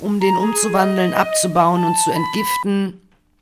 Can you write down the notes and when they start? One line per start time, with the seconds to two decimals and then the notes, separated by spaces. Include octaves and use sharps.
0.21 A#5
0.41 G#4
0.74 D#5
1.76 A5
2.15 B5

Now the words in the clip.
um den umzuwandeln, abzubauen und zu entgiften.